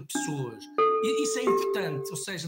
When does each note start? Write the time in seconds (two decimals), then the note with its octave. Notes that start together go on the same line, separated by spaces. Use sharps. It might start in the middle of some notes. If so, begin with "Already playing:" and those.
0.15 D4
0.78 A4
1.47 G4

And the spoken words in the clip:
pessoas. E isso é importante, ou seja,